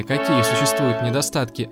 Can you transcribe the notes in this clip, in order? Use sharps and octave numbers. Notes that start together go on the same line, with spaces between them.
A3 C#4 A4 C#5